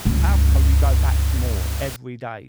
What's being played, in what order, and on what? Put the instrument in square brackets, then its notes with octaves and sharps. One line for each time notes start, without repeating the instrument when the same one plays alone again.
[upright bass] C#2 G2